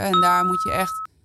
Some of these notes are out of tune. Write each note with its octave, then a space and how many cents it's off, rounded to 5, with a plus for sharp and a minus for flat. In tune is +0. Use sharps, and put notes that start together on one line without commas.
E6 -35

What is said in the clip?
En daar moet je echt